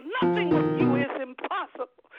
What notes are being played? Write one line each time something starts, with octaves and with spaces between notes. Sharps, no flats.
F3
D#3
B2